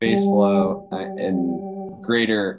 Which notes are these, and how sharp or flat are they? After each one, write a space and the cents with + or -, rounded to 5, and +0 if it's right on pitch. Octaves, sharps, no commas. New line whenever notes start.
G3 +20
G3 -20